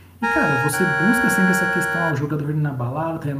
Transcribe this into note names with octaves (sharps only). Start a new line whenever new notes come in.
A#4 G#5 A#5
A#4 C#5 G5 F#6